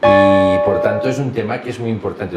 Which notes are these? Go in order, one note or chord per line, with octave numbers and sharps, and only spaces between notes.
D5 G#5 C#6 A6